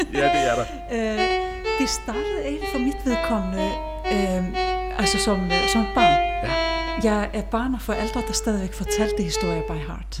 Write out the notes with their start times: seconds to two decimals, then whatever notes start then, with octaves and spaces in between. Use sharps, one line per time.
0.21 F4
1.18 F#4
1.65 A4
2.13 G#4
2.61 G4
3.10 E4
3.57 D#4
4.05 F#4
4.54 F#4
5.02 G4
5.50 G4
5.98 F4
6.46 E4
7.90 A4
8.86 G#4
9.34 A4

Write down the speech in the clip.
Ja, ja det er der. Øh, det startede egentlig for mit vedkommende øh, altså som, øh, som et barn. Ja. Jeg er barn og forældre, der stadigvæk fortalte historier by heart.